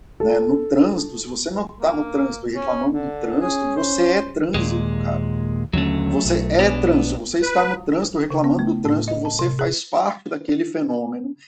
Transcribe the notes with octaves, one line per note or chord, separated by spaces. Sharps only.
A4
A#3
C#4
D3
C#4 G#4
C5
D#2 A#2 G#3
D#2 D3 F#3 A3 C#4
B1
B3 D4
B4
C#3
B3
A3
A2
D#5
A5
C3
G#4